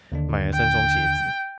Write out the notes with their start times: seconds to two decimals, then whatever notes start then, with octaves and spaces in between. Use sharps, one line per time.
0.12 D#2 D3 D4
0.54 G5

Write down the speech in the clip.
买了三双鞋子，